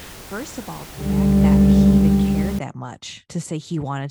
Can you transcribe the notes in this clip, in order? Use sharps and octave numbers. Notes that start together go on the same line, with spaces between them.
C#2 D3 G3